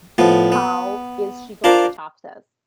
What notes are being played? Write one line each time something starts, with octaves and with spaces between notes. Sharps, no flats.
A2 F3 B3
B3
D4 F4 A#4 C5